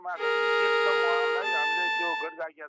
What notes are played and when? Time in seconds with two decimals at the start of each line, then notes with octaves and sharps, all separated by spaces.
0.18 G#4 A#4
1.43 A5